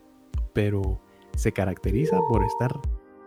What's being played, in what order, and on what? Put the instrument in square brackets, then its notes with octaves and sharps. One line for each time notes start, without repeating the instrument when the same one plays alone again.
[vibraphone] G4
A4
A#4
A5
A#5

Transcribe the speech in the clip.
Pero se caracteriza por estar